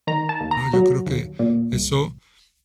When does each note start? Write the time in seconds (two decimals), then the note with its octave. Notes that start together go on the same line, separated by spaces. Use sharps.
0.07 D#3 A#5
0.29 A5
0.41 D#2
0.51 A#5
0.73 F#3
1.06 D#2
1.39 A#2
1.72 C2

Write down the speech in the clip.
¿no? Yo creo que eso